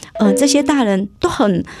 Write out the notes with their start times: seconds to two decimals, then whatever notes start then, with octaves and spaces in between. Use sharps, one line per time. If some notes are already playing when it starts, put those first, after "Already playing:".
0.15 E5
0.24 C#4 B4 D5
0.42 C#4
0.60 C#4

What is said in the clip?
呃，这些大人都很